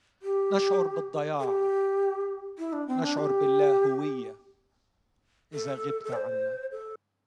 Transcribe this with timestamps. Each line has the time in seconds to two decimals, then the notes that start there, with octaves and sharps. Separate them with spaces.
0.22 G4
1.40 A4
1.44 G4
2.58 E4
2.73 D4
2.88 C4
3.03 D4
3.18 G4
5.54 A4
6.04 A4
6.13 D5
6.16 C5
6.72 A4